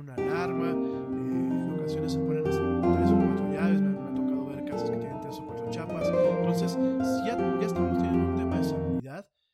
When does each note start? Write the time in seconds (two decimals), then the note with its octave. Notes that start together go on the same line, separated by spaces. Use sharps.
0.17 D#4 G4
0.37 C3
0.55 A#3
0.74 D#4
0.93 C3
1.12 C3
1.31 F3
1.50 D#4
1.68 D#3
1.88 F2
2.07 D#3
2.26 D#3
2.45 F2 G4
2.63 D4
2.82 F2 F4
3.02 G3
3.10 A4
3.20 G3 G4
3.39 D4
3.58 G3
3.78 D4
3.96 C3
4.15 D4
4.34 D4
4.53 D4
4.72 A#2 A4
4.92 A3
5.11 D#4
5.29 D#4
5.48 A#2
5.67 D#4
5.85 F3 D#5
6.01 D#4 D5
6.13 C5
6.24 F3 A#4
6.42 A2
6.61 C4 C5
6.80 C4
7.00 A2 F5
7.19 C4
7.31 F4
7.38 F3 G4
7.56 C4
7.75 F2 F4
7.94 F2
8.13 F2 G4
8.32 A3
8.51 D#3 D#4
8.70 F2